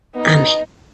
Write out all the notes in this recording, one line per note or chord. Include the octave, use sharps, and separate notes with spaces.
B3 D#4